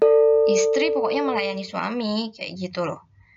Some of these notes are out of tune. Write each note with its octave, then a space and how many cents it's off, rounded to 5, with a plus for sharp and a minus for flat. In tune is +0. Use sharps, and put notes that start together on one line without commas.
A4 +25 D5 +0